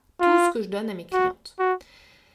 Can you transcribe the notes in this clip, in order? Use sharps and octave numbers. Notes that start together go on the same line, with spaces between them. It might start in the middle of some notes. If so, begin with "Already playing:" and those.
F4
F#4
F#4